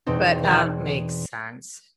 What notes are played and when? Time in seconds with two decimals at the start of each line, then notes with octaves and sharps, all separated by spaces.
0.06 E2 B2 C4 D#4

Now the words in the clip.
But That um, makes sense.